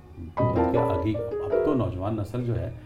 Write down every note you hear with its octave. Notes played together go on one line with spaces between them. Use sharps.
D#1 B2 D#5 B5
C4 E4 F4 A#4 D5 A5
C#4 G#4 A#4 D5 A5 B5
A#4 D5
G#4
F#4 G#4 A#4 B4 E5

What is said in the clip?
بلکہ آگے اب تو نوجوان نسل جو ہے